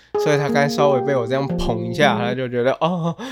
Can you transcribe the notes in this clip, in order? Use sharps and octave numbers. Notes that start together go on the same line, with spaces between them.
G#4
A#3
G4
F3
G#3